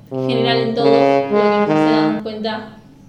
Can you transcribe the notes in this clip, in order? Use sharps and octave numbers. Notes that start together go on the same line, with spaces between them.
C3
C#3
G#3
D#3